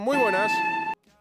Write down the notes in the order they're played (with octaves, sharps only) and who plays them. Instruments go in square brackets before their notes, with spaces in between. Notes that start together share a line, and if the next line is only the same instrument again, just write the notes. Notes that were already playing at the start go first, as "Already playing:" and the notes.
[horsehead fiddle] A5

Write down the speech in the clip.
Muy buenas.